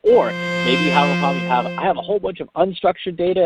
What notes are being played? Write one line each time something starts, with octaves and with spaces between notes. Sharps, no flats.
F3 C5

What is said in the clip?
Or maybe you have a problem. You have I have a whole bunch of unstructured data.